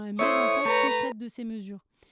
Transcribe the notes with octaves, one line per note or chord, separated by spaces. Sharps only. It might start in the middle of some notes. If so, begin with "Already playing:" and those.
A3 E4 C5 C#5 D#6
A3 B4 A#5